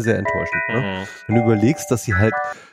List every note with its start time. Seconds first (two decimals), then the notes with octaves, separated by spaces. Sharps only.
0.04 G6 A6
0.25 G#4 D5 E5 B5 A#6 B6
0.52 F#6 G6 A#6 B6 D7 D#7
1.31 D5 F#5 G5 C7
2.10 E6 F#6 G#6 A6 B6
2.32 D5 F#5 B5 D6 F#6 A6